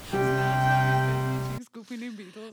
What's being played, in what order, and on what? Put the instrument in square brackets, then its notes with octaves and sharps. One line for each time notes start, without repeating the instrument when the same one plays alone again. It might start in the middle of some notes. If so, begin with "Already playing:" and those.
[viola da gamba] C3 [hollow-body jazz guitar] G3 G4 [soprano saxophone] G5